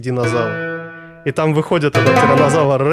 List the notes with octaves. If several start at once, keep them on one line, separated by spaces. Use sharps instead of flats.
E3
E3
C4
B3
C4